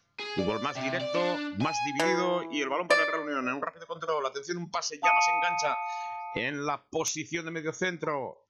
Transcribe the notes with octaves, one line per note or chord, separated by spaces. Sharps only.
G#4
D5
C3
D5
D4
G#5
E3
D5
F5 A5 D#6 C#7 D#7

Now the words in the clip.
Fútbol más directo, más dividido y el balón para la reunión en un rápido control. Atención, un pase ya más engancha en la posición de medio centro.